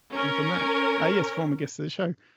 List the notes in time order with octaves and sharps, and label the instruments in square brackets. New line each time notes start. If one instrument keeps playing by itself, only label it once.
[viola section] C#4 A#4